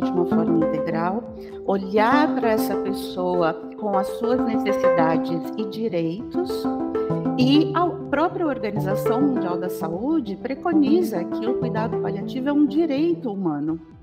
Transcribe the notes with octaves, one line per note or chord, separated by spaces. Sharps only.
C4
G4
A3
C4
C5
C5
A3
A3
C5
G4
G4
C4
A4
C4
C4
C4
A4
C4
A4
C4
A4
C4
A4
A4
C4
A4
C5
A4
A4
C4
C4
C5
C5
C4
C4
C4
E4
A4
E3
E3
E4
E4
C4
A4
C4
E4
A4
E3
C4
D3
G4
D3
G4
C4
C5
D3
C5
C5
D3
C5
A4
G3
E4
A4
A4
G3
G3
G3
G3
G3
E4
G3
A3
A3
E4
E4
G4
E3
E3
G4
E3
A3
E4
G4
G3
A4
E3
E3